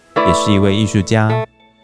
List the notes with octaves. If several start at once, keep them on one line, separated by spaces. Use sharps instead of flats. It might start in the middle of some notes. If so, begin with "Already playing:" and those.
A3 E4 B4 D5
A3